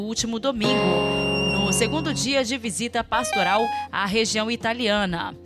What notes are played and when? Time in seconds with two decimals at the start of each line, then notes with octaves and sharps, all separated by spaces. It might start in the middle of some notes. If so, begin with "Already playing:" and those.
0.64 C#2 C#3 F#3 G#3 C5 F7
3.13 D#5
3.32 G5
3.59 G#5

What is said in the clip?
último domingo. No segundo dia de visita pastoral à região italiana.